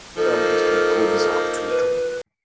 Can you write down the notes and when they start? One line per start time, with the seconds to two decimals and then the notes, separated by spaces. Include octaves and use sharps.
0.17 F3 A#3 D#4 A4
1.69 B4